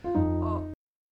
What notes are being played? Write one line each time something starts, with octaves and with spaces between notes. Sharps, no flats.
F4
F2 D#4